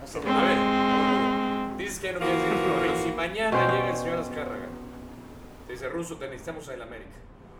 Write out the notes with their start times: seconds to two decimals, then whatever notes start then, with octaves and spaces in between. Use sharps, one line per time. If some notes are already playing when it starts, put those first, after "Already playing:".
0.25 G#3 C4
2.21 E3 F3 A#3 F#4
3.52 B2 C#4 C5 G5